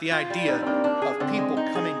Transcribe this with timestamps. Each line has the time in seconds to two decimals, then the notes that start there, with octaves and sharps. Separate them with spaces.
0.12 F4
0.30 G3
0.47 G3 D#4
0.55 D4
0.62 C4
0.67 A#3 D4
0.84 D4
1.02 G#4
1.20 D3 C4
1.39 G#3
1.57 D#4
1.75 G#4